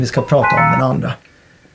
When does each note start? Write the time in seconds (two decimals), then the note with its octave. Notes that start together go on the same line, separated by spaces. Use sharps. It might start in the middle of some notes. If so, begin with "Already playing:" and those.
0.18 B5
0.42 G#5 A5 C6 F#6 B6 D#7
0.57 F5 A#5 E6 A6 C#7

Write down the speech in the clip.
vi ska prata om den andra.